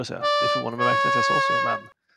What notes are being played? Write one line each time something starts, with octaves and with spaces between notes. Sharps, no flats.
D5
C#5